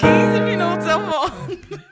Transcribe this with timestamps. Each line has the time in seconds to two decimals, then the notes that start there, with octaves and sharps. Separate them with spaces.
0.03 B2 G#3 D#4 A#4